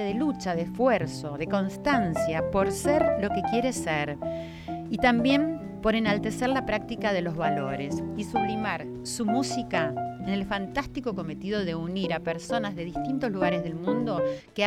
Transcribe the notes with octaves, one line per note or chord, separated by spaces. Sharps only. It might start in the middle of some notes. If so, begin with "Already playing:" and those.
Already playing: G5
B1
B1
C3
G3
E1 F5
E5
E1 C5
G4
E2 F4
F5
E5
D5
E3 F5
G5
F5
E2
E2 E5
E3 F5
F5
A1
D5
E5
G3
A1
B2 G5
G3
G3 F5
E2
B2 G5
B2
B2 F5
F5
B2 E5
F5
C2
B2
C2
C2
F3 B4
B4
D3 C5
D3 F5
F3 D5
D3 B4
C5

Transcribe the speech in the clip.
de lucha, de esfuerzo, de constancia por ser lo que quiere ser y también por enaltecer la práctica de los valores y sublimar su música en el fantástico cometido de unir a personas de distintos lugares del mundo que